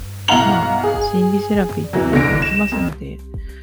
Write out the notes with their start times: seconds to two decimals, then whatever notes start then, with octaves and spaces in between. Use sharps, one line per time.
0.28 B1 E4 F5 F#5 A#5 F#7
0.84 G#4
1.93 C3 E3 F#3
2.12 B1 D3 E3 A#6 D7
2.42 E7
2.72 F2